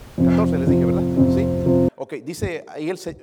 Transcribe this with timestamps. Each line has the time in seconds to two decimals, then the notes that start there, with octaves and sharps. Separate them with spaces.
0.18 F2 C3 F3 C4
0.67 F2 C3 F3 C4
1.16 F2 C3 F3 C4
1.66 C3 F3 C4